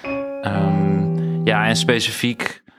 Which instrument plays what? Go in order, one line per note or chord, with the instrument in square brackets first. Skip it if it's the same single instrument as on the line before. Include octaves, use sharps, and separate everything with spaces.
[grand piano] C#4 C#6 D#7
[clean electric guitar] E2 G4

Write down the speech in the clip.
Um, ja, en specifiek